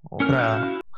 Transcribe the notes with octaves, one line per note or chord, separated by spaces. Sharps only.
C#4 A#4 F6
E4 F#4 F5 F#6 G6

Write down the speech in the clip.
Otra,